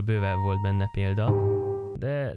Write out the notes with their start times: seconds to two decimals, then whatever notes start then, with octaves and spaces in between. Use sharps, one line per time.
0.14 A#5
1.28 G#2 G4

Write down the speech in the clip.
bőven volt benne példa, de,